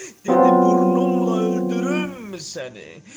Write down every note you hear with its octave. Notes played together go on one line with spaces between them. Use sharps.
F#3 B3 C4 F4